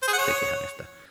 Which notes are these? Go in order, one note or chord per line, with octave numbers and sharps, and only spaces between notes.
C5
G#4
F#5
C#5